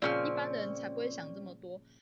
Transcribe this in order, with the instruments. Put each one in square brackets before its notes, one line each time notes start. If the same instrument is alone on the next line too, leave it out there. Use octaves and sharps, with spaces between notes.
[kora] A#2 C#3 F3 [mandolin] C4 C#4 F6 [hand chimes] D5